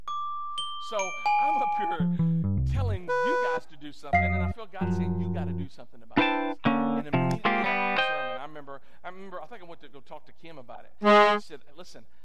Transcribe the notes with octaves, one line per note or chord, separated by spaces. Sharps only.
D6
G7
D7
G#5
F3
E3
G2
C2
F#1
B4
F2 F#3 D#5 F5 C7
F#2 F3 F#3
D4 E4 B4 C5 G5 A5
D3 A#3 C#4
C3 F3
G#3 A#3 C4 F4 G4
G3 B3
C5 D#5 G5
G#3